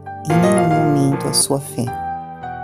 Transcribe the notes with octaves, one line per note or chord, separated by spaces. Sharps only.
A#2 F3 F5
D#5
F5
A#2 F3 F5
A#2 F3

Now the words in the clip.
em nenhum momento a sua fé.